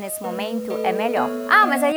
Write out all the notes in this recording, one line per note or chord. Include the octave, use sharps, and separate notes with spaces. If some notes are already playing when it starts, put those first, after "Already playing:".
Already playing: D#5
A3 B4
A4 B4 D#5
B3 C#5 E5
B3 D#5 F#5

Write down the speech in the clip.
nesse momento, é melhor. Ah, mas aí